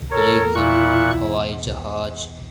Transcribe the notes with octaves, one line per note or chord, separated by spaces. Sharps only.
A4 A#4 C#5
A#2 E4 C#6 F#6